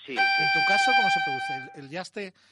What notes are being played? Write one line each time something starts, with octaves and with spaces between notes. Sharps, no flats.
G5